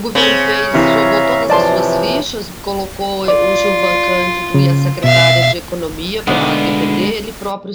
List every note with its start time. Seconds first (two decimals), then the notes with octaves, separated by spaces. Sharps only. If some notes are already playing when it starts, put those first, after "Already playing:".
0.15 C#3 C4
0.74 C3 E3 E5 F5 A#5
1.50 C3 E3 F3 D5 A5 C6
3.28 F4 D5
4.54 C#3
5.04 B2 E5 F5
6.27 D2 B2 D3 G#3 B3 D#4 F5